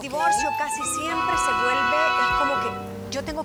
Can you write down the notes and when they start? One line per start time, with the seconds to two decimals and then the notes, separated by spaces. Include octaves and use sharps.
0.19 G#5
0.39 A5
0.81 D#6
1.09 F#4 B4 E6